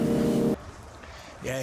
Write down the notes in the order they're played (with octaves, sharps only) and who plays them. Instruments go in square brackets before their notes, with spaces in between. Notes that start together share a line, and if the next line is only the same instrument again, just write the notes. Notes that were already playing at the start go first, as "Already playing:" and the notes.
Already playing: [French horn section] D2 C3 D#3 G3 A#3